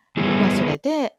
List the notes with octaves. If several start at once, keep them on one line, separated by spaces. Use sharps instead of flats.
G2 D#3 G3 B3 E4 G#4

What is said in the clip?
まあそれで、